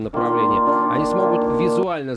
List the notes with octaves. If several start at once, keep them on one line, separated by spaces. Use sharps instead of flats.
D#3 A#3 D4 F4
D#3 A#3 D4 F4
D#3 A#3 D4 F4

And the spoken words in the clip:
направления. Они смогут визуально